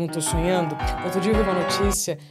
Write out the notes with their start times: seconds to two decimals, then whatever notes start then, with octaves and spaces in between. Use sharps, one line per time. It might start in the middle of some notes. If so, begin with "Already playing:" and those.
0.08 D#3
0.26 C3 A5
0.44 D#3
0.54 G#5
0.62 D#3
0.79 B2 G5
0.98 B2
1.07 C#5
1.16 G3
1.33 B1 C#5
1.51 G3
1.61 C#5
1.68 B2